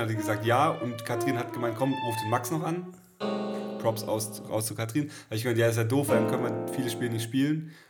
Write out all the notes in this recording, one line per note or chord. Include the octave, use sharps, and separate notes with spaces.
D#4
D5
F4
E4
A5
F#4
A2 C3 F#3 G#3
F3 A3 A#3 C4 D4 D#4